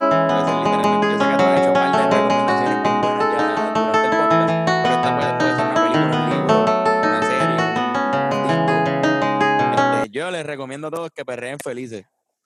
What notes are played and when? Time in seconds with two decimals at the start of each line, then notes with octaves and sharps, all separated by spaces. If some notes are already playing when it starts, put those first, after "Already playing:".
Already playing: G#3 C#4 E4
0.11 E3
0.29 B3
0.47 G#3
0.65 G#3
0.84 G#3
1.02 G#4
1.20 C#4
1.39 F#3
1.56 F#3
1.75 C#4
1.93 A3
2.11 G#3
2.30 G#3
2.48 F#4
2.66 D#4
2.85 G#3
3.03 G#3
3.20 A4
3.39 D#4
3.57 A3
3.75 A3
3.94 A4
4.12 E4
4.30 E3
4.48 E3
4.67 F#4
4.85 B3
5.03 B2
5.22 B2
5.40 D#4
5.58 A3
5.76 E4
5.94 D#3
6.12 B3
6.31 F#3
6.49 A3
6.67 A3
6.85 A4
7.03 D#4
7.22 A4
7.40 E3
7.58 F#4
7.76 B3
7.94 C#4
8.13 C#3
8.31 G#3
8.49 E3
8.68 G#4
8.86 C#3
9.03 D#4
9.22 G#3
9.40 G#4
9.59 B2
9.77 C#4